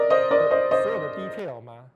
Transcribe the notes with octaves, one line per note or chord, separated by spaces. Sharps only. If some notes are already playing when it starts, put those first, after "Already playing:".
Already playing: A#4 D5 D#5
C5 D#5
A#4 D5
C5 D#5
C5 D#5